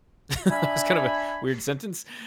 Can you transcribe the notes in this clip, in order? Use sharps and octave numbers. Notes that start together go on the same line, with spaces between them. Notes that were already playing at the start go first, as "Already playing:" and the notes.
D4 E5 G#5 B5